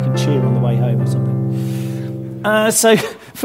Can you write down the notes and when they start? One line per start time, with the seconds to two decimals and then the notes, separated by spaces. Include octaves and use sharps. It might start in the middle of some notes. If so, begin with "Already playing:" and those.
Already playing: C2 C3 G3 C4 G4
0.14 F4 A4
0.28 F4
0.42 G4
0.98 A2 G3 C4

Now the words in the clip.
can cheer on the way home or something. Uh, so,